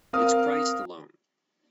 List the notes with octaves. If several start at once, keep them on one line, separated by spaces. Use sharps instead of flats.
C4 A#4 F5 D#6 F6